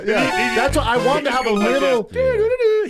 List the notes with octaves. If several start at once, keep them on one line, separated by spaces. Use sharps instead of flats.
D#4 C5 F5
F#4 F#5 A5
G1
E3 C5
C#7
F4 D#6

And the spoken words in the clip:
Yeah, He- he- that's what I want he to just have a goes like little. this.